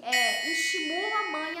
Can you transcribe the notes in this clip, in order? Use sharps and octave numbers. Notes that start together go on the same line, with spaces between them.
A#6 B6 C#7 D#7 F#7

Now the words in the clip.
é, estimula a mãe